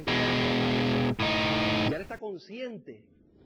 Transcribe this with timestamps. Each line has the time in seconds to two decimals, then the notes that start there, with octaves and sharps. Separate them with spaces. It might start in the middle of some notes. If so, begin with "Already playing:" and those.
0.08 B2 G#3
1.20 A2 D#4